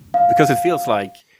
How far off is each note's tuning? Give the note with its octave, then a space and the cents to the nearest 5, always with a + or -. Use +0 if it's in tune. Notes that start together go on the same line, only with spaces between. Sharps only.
F5 +5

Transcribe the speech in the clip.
because it feels like